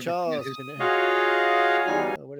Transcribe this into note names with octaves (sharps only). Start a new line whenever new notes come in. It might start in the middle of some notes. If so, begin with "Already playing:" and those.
D#6
F4 F#4 G#4 C#5 D#5 F5
E2 G3 D#4 G#5